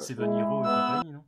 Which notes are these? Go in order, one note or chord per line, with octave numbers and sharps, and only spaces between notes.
G#3 E4
B3 E6